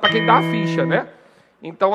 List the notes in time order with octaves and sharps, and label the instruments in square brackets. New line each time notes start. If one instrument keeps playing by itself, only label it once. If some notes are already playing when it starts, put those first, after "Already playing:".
[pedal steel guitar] E3 D#5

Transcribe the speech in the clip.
para quem dá a ficha, né? Então,